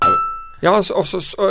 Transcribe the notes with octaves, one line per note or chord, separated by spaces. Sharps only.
E6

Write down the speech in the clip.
ja, og så,